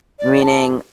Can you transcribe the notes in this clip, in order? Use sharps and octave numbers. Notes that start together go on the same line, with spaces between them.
D5
A5